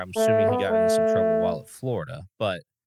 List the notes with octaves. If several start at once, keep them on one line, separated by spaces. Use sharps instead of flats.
A3
B3
A3